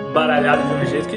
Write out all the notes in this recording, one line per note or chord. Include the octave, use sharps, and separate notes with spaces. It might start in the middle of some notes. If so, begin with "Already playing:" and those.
Already playing: G#3 C#5
B3
G#3 D5
C#5
C#4
C#5
F3
C#5